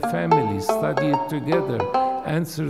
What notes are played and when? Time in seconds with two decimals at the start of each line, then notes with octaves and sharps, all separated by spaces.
0.03 A#3
0.31 A4
0.69 A3
0.97 C#5
1.13 A#5
1.52 G3
1.80 B4
1.94 C4